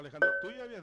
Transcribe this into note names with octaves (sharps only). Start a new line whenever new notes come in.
C#5